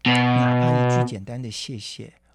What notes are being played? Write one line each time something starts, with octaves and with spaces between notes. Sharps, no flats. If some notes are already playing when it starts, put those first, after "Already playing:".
B2